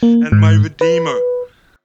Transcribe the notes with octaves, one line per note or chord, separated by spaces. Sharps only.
A#3
G#2
B4